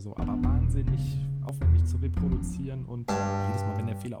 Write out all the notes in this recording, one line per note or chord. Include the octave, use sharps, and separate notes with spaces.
B3 D4
D#1
C#3
E2
F3
C#4
G2